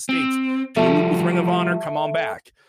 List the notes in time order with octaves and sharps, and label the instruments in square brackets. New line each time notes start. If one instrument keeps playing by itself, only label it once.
[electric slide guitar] C4
[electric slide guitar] F3 G3 [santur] A3